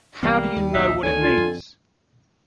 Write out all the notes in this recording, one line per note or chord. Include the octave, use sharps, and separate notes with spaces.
C2 E3 G3 A#3 B3
D#2
A#1 D#2 D#4 E5
D2 B2 D3 D#3 C#5 G#5
F4
F2